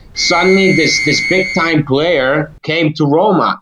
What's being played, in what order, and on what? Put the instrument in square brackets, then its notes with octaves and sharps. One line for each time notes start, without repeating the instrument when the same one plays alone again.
[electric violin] C7 C#7